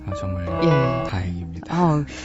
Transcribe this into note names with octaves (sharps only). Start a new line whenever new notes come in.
D5
E3 C#5
B4
B4
C#5